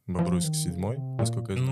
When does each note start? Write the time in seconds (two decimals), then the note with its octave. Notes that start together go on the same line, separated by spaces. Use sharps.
0.19 F3
0.43 D#3
0.69 C#3
0.95 C3
1.19 A#2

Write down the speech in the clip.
Бобруйск седьмой, насколько я знаю.